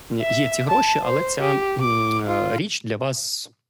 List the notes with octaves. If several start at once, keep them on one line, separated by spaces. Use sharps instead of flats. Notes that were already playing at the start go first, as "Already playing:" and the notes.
E5
A5
C5
G4
D6
F4